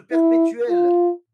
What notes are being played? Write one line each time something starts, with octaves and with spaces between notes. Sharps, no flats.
E4
F4